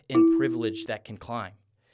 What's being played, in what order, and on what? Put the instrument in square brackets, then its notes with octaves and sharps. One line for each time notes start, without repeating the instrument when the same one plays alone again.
[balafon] E4